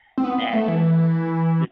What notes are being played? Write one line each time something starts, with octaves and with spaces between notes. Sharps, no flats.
C4
B3
B3
A3
E3